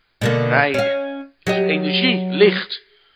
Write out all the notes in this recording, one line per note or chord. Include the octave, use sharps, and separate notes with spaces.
B2 D3 A#3
C#4 F5
F#3 G4 D#5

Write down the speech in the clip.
rijden. Is er energie, licht,